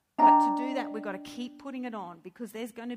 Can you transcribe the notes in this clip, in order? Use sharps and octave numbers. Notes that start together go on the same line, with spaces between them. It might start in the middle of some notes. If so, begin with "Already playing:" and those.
D4 D#5 G5 A#5